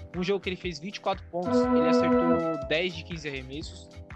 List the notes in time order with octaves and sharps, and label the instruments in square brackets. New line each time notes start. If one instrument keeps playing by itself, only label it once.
[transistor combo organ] B3 [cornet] E5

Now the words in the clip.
Um jogo que ele fez 24 pontos, ele acertou 10 de 15 arremessos